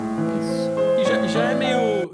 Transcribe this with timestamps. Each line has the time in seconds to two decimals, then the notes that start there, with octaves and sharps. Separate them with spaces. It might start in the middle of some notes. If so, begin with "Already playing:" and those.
Already playing: A2 G#3
0.18 E3
0.48 C4
0.77 G#3 C5
1.05 A2 C#5
1.35 E3 D5
1.64 C4 F#5